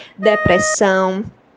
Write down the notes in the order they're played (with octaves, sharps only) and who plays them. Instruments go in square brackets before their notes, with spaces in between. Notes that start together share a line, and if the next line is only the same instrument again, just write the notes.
[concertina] D#5